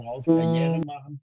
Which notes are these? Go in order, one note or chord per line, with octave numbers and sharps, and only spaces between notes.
E3